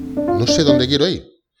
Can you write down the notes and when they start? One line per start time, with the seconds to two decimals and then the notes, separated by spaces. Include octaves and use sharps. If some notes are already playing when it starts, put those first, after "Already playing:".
Already playing: F1 F2 D3
0.17 D4
0.28 F4
0.48 D4
0.68 D4